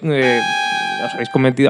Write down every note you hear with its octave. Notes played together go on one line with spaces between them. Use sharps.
G5 G#5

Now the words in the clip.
eh, os habéis, cometido,